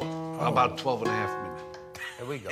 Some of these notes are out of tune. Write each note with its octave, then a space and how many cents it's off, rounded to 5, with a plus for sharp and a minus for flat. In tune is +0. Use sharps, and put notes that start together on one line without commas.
E3 -35 B5 +40
F#4 +0 C5 +0 G#5 +20